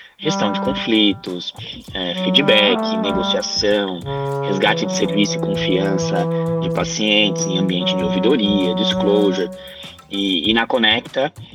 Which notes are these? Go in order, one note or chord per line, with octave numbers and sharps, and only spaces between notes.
G3
F#3
G3
B3
A3
G3
C#3
E3
F#3
E3
E3
E3
F#3
F#3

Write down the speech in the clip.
gestão de conflitos, é, feedback, negociação, resgate de serviço e confiança de pacientes em ambiente de ouvidoria, disclosure. E, e na Conecta,